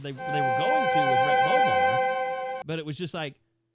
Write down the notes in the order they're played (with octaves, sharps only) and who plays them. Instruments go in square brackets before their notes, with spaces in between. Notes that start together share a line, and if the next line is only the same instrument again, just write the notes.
[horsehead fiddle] C5 G5